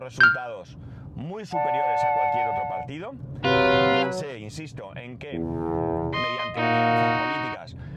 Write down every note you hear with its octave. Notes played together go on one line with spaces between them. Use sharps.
F6 G6
D5 F#5 A5
C3 F#3 F4 B4
E2
D#5 C6
A#2 D#4 F#4 F5